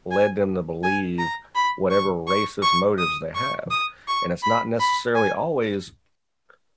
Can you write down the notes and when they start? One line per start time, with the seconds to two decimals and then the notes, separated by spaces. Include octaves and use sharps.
0.11 G#5
0.83 G#5
1.18 A#5
1.55 B5
1.91 C#6
2.28 C#6
2.62 C#6
2.99 D#6
3.35 C#6
3.71 D#6
4.08 C#6
4.43 B5
4.80 B5
5.15 G#5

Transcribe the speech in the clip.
led them to believe whatever racist motives they have. And it's not necessarily always